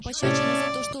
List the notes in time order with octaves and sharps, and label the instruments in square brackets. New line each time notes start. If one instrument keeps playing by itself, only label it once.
[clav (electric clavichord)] A2 C3 [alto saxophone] C#4 [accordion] C#5 E5 A5 [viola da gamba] D5